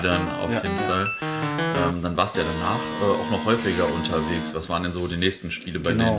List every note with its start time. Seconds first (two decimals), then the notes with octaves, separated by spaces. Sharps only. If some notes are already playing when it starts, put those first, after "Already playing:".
0.12 D#3
0.27 D4
0.65 G3
0.78 F#4
0.91 E6
1.06 E7
1.22 D#3
1.42 D3
1.58 E3
1.74 C#3
2.35 A#3 D#4